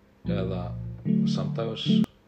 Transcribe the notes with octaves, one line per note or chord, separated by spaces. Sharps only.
C2 A#2 F3
D3 F#3 A3
D3 F#3 A3